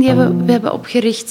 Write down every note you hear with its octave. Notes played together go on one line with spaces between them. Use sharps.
B2 F3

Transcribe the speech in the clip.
die we, we hebben opgericht,